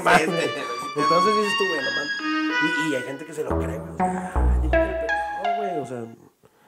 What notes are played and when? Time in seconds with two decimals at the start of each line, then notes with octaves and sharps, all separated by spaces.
0.30 D5
0.61 D6
0.98 C#6
1.45 A#5
1.81 G#6
2.22 D#4
2.52 B4
3.50 E2
4.00 F#3
4.36 B1
4.73 E4
5.09 G#5
5.45 F5